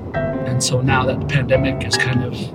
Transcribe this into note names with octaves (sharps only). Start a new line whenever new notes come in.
G1 B3 E5 G6 A#6 B6
C4
C2 F#2 A2 C#3
D2
C#2 C5 E5 C#7
G4 G#5 G#6 A#6 E7